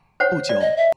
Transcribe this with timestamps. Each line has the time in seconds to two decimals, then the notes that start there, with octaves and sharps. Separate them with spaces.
0.20 C5 C#5 F#5
0.49 D5
0.61 D#5
0.77 E5